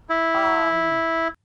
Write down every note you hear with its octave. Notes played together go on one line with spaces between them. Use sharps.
E4